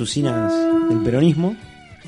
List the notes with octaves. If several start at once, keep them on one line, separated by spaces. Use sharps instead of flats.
E4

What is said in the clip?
usinas del peronismo,